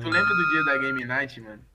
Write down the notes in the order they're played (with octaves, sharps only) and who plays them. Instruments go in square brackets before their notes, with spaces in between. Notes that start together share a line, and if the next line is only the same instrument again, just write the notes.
[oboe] D#6 [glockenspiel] F6